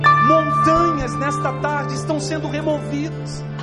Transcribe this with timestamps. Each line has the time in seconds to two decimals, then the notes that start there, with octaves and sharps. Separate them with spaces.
0.04 D6 A6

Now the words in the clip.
montanhas nesta tarde estão sendo removidas.